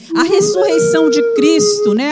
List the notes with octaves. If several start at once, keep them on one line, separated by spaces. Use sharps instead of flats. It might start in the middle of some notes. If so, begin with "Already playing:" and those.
E4
G4
G#4
C#5
A#4
G#4